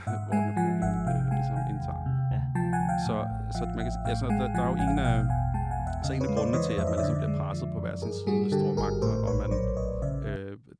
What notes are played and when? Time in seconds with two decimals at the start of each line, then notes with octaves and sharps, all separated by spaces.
0.07 G#2 E5 F#5
0.32 G#3 F#5 G#5
0.57 F3 F#5 G#5
0.82 G#1 E5 F#5
1.06 C3 F5 G5
1.31 G#3 F#5 G#5
1.56 D#3 F5 G5
1.81 E2
2.06 C3
2.31 D2
2.55 F3 G5 A5
2.73 F#5 G#5
2.80 D2
2.89 F5 G5
3.05 A2
3.31 A1
3.55 F3 E5 F#5
3.80 A1 E5 F#5
4.05 A2 F5 G5
4.30 G#3 F#5 G#5
4.54 F3 F#5 G#5
4.79 A1 F#5 G#5
4.87 F5
4.96 F#5
5.05 B2 F5 G5
5.29 E2 F#5 G#5
5.54 G#3 G5 A5
5.71 F#5 G#5
5.79 E2
5.87 E5 F#5
6.04 C#3 D#5 F5
6.21 B4 C#5
6.29 G#3
6.37 C5 D5
6.53 E3 C#5 D#5
6.78 F2 E5
6.87 D#5
6.97 D5 E5
7.03 D3
7.28 G#3
7.53 F3
7.78 F#2
8.02 G2 G#4 A#4
8.27 G3 F#4 G#4
8.52 D3 G4 A4
8.77 G#1 G#4 A#4
9.02 A2 A#4 C5
9.27 A#1 B4 C#5
9.51 F#3 C5 D5
9.77 A#1 C#5 D#5
10.02 C#3 D5 E5